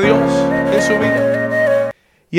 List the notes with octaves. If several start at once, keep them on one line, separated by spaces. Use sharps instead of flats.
C#2 C#3 F3 A#3 C#4 C#5
D#5
C#5
D#5
A#2 G#3 C#4 D#5
C#5
D#5
D#5
C#5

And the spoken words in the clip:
Dios en su vida. Y